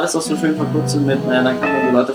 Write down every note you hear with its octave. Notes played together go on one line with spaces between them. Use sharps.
E3 F#3 G#3 B3
D#2 A2 C3 B3 A#4
E3 G#3
A4 D#5 E5 A5